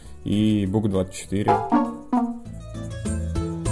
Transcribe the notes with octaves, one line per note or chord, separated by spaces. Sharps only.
G4 A4 B4 F5 G#5
A#3 B3 D4 A#4 C#5
A#3 B3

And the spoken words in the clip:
и Бук24.